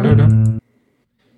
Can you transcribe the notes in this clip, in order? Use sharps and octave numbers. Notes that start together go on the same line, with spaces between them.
A2